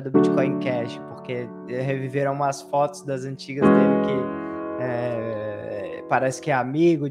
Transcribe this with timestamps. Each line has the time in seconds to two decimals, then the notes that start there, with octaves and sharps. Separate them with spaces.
0.14 D3 F#3 A3 D4 F#4
3.61 E3 G#3 C#4 F#4